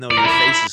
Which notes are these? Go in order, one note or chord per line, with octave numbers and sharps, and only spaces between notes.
D5
A#4
E4